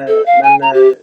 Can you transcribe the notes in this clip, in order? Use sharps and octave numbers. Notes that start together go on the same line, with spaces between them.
A4
F5
G#5
A#5
G4